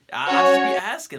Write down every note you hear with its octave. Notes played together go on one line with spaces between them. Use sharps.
C#4 F#4 C#5